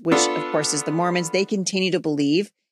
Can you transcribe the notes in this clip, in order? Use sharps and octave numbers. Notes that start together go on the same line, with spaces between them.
B3 D4 F4 A4